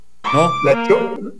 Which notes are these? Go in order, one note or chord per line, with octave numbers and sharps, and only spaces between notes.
D6
A#3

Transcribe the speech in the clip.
No. La